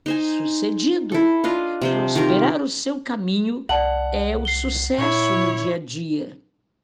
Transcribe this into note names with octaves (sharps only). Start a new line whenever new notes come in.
D#4 C5 G#5
E4 A4
D4 F4 D#5 F5
C3 F3 C5
D#3 F4 G4 A#4
C2 D5 F#5 A5 F#7
C7 G7
A#2 E4 C#5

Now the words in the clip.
sucedido. Prosperar o seu caminho é o sucesso no dia a dia.